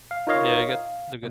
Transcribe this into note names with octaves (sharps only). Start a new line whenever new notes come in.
F5
D#4 F4 A#4 C#5 D#5 F5
F5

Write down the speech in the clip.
Oh yeah, you get the I good.